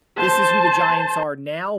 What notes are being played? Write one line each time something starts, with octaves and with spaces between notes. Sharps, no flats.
C5 A5